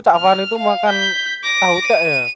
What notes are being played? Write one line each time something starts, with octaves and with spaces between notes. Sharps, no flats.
F6
F5
G6 B6
D6 A#6
D#7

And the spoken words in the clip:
Cak Fani itu makan tahu tek ya?